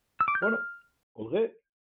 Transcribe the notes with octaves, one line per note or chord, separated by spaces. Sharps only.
E6
D6
G6
F6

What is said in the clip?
Bueno, colgué